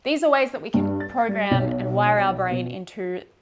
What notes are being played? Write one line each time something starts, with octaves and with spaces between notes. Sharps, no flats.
G2
A6
G3
B1
B2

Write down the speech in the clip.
These are ways that we can program and wire our brain into